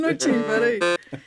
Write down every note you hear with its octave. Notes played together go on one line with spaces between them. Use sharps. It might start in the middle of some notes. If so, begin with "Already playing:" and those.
C3
D3
F3